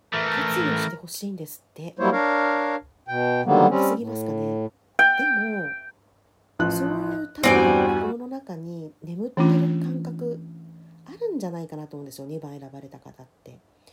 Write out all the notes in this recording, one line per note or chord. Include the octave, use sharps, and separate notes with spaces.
E3 A3 A#4
F#3 G3 A#3 E4 C5 C#5
D4 A#4 C#5 F5
B2 G5
D3 D#3 F#3 G3 A#3 B3
G3 C4 C#4
A2
G5
A1 F3 F#6
E2 G2 G3 C4 F#4 D5 G5 G#5
E3 A3 C#4 D4 F4